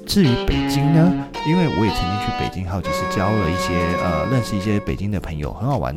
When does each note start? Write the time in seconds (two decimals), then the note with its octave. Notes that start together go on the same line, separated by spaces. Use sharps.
0.25 G3
0.51 C#3
1.35 A#4
1.88 B3
2.83 F#3 C#5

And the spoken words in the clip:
至于北京呢，因为我也曾经去北京好几次，交了一些呃，认识一些北京的朋友，很好玩。